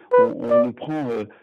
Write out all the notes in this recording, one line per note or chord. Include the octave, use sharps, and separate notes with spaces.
B4
D5